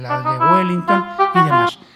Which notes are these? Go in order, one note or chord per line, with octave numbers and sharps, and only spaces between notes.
D4
D#4
E4
F4
G4
F#4
F4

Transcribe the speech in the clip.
la, de Wellington y demás.